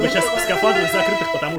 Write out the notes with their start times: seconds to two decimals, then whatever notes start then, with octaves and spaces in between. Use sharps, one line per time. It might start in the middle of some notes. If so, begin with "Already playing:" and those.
Already playing: E5
0.17 E4
0.37 F4
0.55 G4
0.68 G4
0.75 F4
0.93 E4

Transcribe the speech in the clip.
вы сейчас в скафандрах закрытых, потому